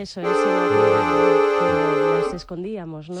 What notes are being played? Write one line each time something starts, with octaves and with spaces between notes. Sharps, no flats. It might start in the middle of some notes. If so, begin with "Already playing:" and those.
D4 G#4 A4 C5 G5